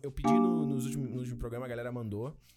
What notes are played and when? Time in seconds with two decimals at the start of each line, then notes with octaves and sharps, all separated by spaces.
0.24 A#3 D4 G4 F5 G#5 D6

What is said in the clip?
Eu pedi no, nos últimos, no último programa, a galera mandou. Eu